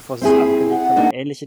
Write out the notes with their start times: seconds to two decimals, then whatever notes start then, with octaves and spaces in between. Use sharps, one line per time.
0.21 C4 E4 G#4
0.71 F#5
0.96 A#3 D4 D#4